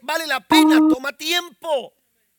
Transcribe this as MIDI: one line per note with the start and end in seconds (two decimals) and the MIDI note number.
0.52 0.93 63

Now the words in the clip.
vale la pena toma tiempo.